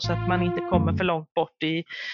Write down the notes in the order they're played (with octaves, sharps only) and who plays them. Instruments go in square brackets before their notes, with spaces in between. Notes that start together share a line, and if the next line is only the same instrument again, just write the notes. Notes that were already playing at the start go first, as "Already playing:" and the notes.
[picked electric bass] A1 [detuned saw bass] F4
[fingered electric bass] F#2 [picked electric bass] D3 F#3 A3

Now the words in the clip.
så att man inte kommer för långt bort i,